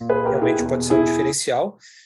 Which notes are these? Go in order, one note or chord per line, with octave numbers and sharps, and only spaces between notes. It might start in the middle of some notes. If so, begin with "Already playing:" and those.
Already playing: A#2
G#4 B4
G4 A#4
E4 G#4
E2 B2
E4 G#4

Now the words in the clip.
realmente pode ser um diferencial.